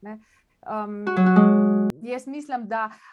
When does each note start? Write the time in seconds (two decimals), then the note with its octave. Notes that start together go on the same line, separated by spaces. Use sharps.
1.07 F#4
1.16 F#3
1.26 F#4
1.36 G#3